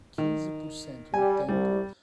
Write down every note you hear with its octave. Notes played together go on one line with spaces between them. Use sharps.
D#3
G3 G#5
C2 G3